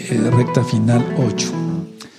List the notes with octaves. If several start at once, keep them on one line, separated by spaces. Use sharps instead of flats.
F#3
D4
E2 E4
B4
B2 A4
B4
B2
E2
E2 F#4
A4
F#3 A3
F#3 A3
B2
E3
F#2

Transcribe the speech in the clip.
eh, recta final 8.